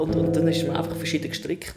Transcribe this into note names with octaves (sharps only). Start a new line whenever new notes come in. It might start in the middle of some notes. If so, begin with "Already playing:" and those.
G#2 E3